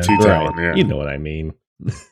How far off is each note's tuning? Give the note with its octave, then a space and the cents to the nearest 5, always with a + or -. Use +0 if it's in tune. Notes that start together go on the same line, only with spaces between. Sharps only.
A#5 -40